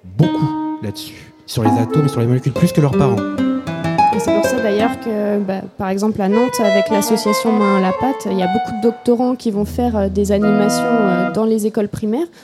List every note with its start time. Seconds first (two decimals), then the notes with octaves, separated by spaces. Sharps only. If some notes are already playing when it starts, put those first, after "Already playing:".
0.22 D#4
1.65 B3 C4 E4 G#5
1.91 C4 A4
2.56 C5
2.93 G3
3.17 D4
3.38 C4
3.67 E3
3.84 E3
3.98 G#5
4.13 A#4
4.27 E4
4.44 C5
4.58 C5
4.79 C4
6.30 B4
6.50 B4
6.63 E5
6.88 D4
7.06 A#3
7.25 C5
7.46 B3
7.59 C5
7.82 C#5
7.97 A4
8.26 A#3
8.40 F#5
9.57 E2
10.42 E3 B3 D#5 F5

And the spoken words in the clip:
beaucoup là-dessus, sur les atomes et sur les molécules, plus que leurs parents. Et c'est pour ça d'ailleurs que, bah, par exemple, à Nantes, avec l'association Main à la pâte, il y a beaucoup de doctorants qui vont faire euh, des animations euh, dans les écoles primaires